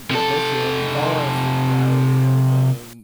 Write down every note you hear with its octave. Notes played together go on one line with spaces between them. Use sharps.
C3 A4